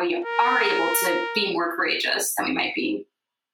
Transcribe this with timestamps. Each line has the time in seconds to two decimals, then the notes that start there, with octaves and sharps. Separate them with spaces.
0.25 A#4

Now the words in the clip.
we are able to be more courageous than we might be.